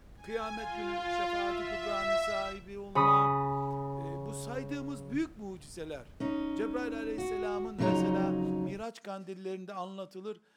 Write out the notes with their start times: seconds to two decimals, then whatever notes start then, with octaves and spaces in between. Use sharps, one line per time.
0.16 G#5
0.54 F4
1.40 E5
2.95 C#3 B5 D#6
6.20 C#4 D#4
7.18 F#4
7.78 F2 C#3 F#3 D#4 C#5 A#5